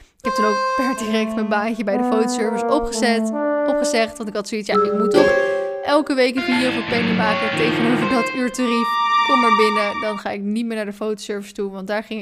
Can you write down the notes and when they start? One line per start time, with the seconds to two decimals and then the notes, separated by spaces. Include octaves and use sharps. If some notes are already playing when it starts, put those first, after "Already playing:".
0.25 C5
0.97 A3
1.92 B3
2.43 A#3
2.94 A3
3.33 D4
4.72 G3 G#4 E6
5.14 G4 C5 C#5
6.39 F4
6.53 E3 A4
6.88 D#2 F#3
7.23 G4 C#5
7.53 D#3 F3
8.02 C5
8.64 A#5 D6